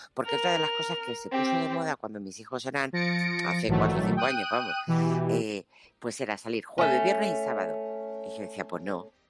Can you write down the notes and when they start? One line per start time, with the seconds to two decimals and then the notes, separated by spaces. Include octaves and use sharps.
0.25 A#4 F6
1.32 C4 G4
2.93 F3 A6 A#6 C#7 D7
3.67 A#1 G#2 D#3 E3 F#3 A3
4.16 G5 D#6 F#6 D#7
4.87 B2 E3 G4
6.78 A3 C#4